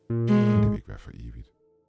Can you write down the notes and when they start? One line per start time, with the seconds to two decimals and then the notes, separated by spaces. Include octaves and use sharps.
0.10 A#2
0.28 B2 G#3
0.42 A#2
0.54 A2